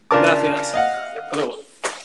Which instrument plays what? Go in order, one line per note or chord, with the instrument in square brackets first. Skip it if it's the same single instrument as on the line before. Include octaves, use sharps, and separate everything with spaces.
[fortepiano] C#3 D4 F4 A#4 A5 D6
D#5 F5 F#5